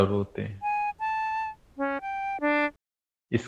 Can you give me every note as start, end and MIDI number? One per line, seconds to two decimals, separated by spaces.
0.62 0.90 80
1.00 1.49 81
1.78 1.98 61
2.01 2.37 79
2.41 2.65 62